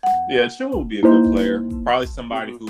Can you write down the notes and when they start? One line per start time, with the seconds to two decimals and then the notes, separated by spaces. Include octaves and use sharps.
0.03 F#5
1.03 A#3 D#4 E4 C5